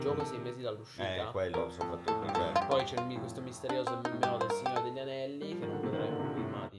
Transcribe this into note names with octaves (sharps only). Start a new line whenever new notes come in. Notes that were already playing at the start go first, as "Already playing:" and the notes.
Already playing: C3 D#3
A4
F2 A#4
F2 A4
A2 A4
G2
G4
F2 A4
G2
F4
G4
F4
G4
F4
F2 A2
D4
C4
D#4
A2
G2 G4
C5
A#4
G4
A4
G3
F3
D#3
D3
A2 C3
D#3
A#2 D3
A#2 D3
C3
A#2 D3
A2 C3